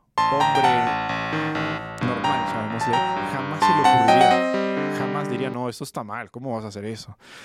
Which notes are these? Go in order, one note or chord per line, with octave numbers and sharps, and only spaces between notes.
A1 A5 C6
A1 G5 A#5
G5
A1 F#5 A5
A1
A1
D#3
A1
A1
G2
A1 G5 A#5
A1
A1
A5
F#3 G5 A#5
G2
G2
G2 A5 C6
C4 F#5 A5
F#3 D#5 G5
F#5
C4 D#5
G3
D3
G3
D3